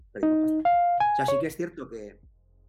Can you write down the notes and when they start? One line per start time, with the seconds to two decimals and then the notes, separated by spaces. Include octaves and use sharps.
0.23 D#4
0.65 F5
1.00 G#5
1.28 C#5